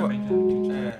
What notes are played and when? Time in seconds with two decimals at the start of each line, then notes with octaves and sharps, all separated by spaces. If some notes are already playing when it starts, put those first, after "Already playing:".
Already playing: G#3
0.30 F#3